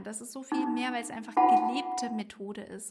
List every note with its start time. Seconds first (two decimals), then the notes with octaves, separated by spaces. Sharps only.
0.52 D#4
1.37 D#4 F4 F#5 A5 B5